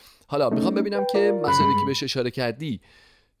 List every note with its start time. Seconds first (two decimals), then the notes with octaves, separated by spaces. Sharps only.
0.51 A3 C#4 D#4
0.95 B4 G5
1.15 F4 A#4 D5
1.48 F#2 C#3 B5 F#6
1.60 G2 G#3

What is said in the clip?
حالا می‌خوام ببینم که مسئله که بهش اشاره کردی